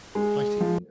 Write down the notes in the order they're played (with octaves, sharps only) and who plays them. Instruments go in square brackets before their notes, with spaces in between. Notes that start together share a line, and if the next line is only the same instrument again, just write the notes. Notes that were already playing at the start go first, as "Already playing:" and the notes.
[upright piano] G#3
F3